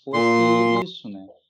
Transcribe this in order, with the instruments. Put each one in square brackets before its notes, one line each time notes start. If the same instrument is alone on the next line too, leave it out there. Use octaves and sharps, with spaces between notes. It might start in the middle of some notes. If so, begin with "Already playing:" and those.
[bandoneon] A#2 C6